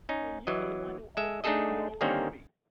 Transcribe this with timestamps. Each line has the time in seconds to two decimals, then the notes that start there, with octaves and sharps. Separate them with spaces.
0.09 C#4 D#4
0.47 E3 F#3 D#5
1.17 G#3 A4 E5
1.44 A3 D4 D#4 G#4 A4 D#5
2.01 D3 D#3 G3 A#3 C4 C#4